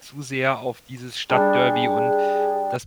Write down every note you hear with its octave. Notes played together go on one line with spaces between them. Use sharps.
G3 D4 G#4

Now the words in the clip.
zu sehr auf dieses Stadtderby und das